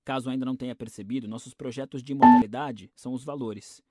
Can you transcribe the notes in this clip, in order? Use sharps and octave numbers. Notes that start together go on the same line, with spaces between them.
B3 A5